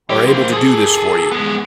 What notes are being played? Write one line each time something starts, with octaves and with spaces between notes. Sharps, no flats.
E4 G4
A#3 C5
G#4 A4
G#3 B3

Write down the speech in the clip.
are able to do this for you.